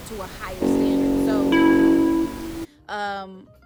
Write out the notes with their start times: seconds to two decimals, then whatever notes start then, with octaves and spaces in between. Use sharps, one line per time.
0.61 F#1
1.52 E4